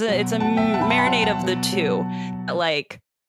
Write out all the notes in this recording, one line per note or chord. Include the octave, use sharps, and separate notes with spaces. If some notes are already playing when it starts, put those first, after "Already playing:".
B2 F#3
B2 F#3 F#5 A5
E5 G5
B2 F#3 F#5 A5
G5 B5
A5 C6
G5 B5
B2 F#3 F#5 A5
F#5 A5
B2 F#3
F#3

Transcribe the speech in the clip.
a it's a marinade of the two. Like